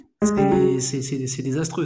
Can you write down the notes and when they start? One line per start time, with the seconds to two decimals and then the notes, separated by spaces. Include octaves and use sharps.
0.22 G#3
0.37 G3
0.51 F#3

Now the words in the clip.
C'est, c'est, c'est, c'est désastreux.